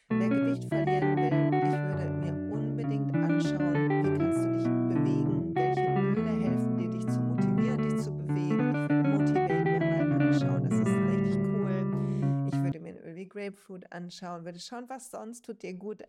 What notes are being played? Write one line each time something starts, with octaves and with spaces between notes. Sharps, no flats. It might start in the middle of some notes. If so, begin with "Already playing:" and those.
B1 A3
C#4
B1
D2 E4
F#4
D3 G4
F#4
D3 E4
F#4
D3
D4
F#2
F#2
C#2
C#3
E3 D4
D4
D2 D4
D4
D3 A4
G4
F#2 G4
E4
B1
B2
D3
E2
C#2 F#4
F#4
C#2
G3
E2 A3
B2
B1
B2
D2 G3
A3
D2
A3
D2
D3
A3
D3 B3
D4
D3 D4
C#4
D2 D4
F#4
E3 G4
G4
D2 E4
D4
C#3
D4
B1 C#4
A2 A3
G3
D2
D2
C#2
C#2
C#3
C#3